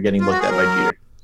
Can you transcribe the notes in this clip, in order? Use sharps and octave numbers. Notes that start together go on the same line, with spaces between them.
F4
F#4
G#4
F#3 A#4